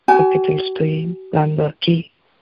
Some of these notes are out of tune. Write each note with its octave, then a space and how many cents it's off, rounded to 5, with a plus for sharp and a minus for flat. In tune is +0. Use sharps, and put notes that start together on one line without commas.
F#4 +40 G#5 +10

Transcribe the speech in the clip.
porque te lo estoy dando aquí